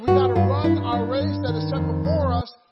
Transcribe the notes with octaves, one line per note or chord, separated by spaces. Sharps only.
G2 F#4
G2 F4
G2 E4
G2 D4
G2
D#3
F2
F2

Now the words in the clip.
we got to run our race that is set before us